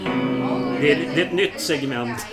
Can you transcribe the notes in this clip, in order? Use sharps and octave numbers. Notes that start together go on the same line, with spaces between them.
C3 F#3 G#3 B3 E4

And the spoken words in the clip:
det, är, det är ett nytt segment.